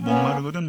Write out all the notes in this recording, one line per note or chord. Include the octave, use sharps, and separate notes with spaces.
A#3 B3 C#4